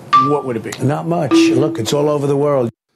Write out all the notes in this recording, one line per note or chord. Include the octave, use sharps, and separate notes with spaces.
D6
E4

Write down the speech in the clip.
what would it be? Not much. Look, it's all over the world.